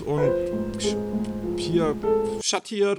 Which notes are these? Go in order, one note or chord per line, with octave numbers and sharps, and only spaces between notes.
B4
F3 C5
G#2
G#3
G#2
F3
G#2
G#3 A4